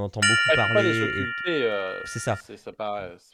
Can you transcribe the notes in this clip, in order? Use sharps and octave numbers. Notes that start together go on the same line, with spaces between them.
F6 A6 A#6 D7 F7 F#7